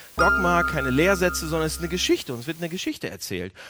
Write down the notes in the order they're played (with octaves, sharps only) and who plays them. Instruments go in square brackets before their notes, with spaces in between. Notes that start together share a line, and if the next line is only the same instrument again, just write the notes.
[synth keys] C2 D#6 F6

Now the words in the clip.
Dogma, keine Lehrsätze, sondern es ist eine Geschichte. Uns wird eine Geschichte erzählt.